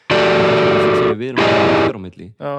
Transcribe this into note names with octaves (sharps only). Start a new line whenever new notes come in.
F#4 G4 A4 D5
E4 G4 G#4 D5 D#5